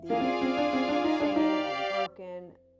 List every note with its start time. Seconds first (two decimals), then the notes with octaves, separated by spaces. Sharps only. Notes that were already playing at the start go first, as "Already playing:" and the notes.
0.10 A#3 F4 G#4 D5 F5 G#5
0.20 C4
0.41 C4
0.57 D4
0.73 C4
0.88 D4
1.04 D#4
1.20 D4
1.36 D#4 G4 D5 F5